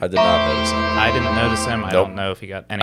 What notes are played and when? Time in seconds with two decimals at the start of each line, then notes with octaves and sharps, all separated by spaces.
0.17 E2 A3 E4 G4 C5 E5 A#5 C#6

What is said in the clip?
I did not notice him. I didn't notice him. I Nope. don't know if he got any.